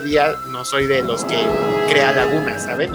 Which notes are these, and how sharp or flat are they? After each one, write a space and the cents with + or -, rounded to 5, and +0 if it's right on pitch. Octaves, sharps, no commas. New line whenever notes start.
D#4 +0 G#4 +0 E5 +0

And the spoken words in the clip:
día no soy de los que crea lagunas, ¿saben?